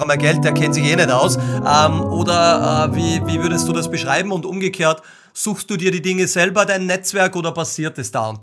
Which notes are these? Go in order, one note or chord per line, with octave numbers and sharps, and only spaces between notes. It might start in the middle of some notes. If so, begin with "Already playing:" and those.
D3
B3
D3
E4
B3
C#3
F4
C4
B2
C4
G#3
G2
C#4
G#3
G#2
D4
A#3
C3
G2
F#3
G2
E4
B3
E3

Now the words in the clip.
einmal Geld, der kennt sich eh nicht aus. Ähm, oder äh, wie, wie würdest du das beschreiben? Und umgekehrt, suchst du dir die Dinge selber, dein Netzwerk, oder passiert es da und